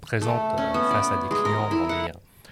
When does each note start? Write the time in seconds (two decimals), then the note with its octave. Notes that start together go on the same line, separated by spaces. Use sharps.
0.21 A3
0.58 C#4
0.74 B3
0.91 D5
1.31 G#3
1.45 A#4
1.71 E4
1.89 F#5